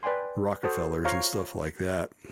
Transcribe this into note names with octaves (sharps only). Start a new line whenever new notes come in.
B4 D5 G5 G#5 C6
F#4 A4 C5 D#6
F4 C5 C#5 F5 A#5 C#6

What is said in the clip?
Rockefellers and stuff like that,